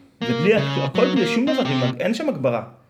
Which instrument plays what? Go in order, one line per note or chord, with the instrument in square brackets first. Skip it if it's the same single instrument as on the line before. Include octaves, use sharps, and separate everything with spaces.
[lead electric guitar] A#3
C#3
F#3
A#3
C4
C3 G4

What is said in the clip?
זה בלי, הכל בלי שום דבר, אין שם הגברה.